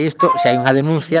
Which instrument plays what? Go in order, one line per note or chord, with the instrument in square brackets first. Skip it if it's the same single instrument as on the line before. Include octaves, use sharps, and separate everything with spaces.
[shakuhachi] C#6
C6
F5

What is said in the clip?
isto, se hai unha denuncia,